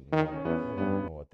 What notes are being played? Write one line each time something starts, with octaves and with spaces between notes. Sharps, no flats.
D#3
C#4
E2 B3
G2 B3